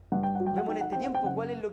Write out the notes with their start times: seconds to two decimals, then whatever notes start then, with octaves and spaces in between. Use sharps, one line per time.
0.12 G2 F#5
0.23 G5
0.35 F#3 F#5
0.46 G5
0.58 F#5
0.68 D#4 G5
0.81 F#5
0.92 C4 G5
1.04 F#5
1.15 G5
1.24 F#1 F#5